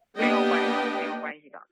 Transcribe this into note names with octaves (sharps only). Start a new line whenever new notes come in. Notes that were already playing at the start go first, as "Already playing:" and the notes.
A#3 B3 D4 G4 D#5 G5